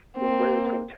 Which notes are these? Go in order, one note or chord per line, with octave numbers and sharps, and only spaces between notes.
A#3 C4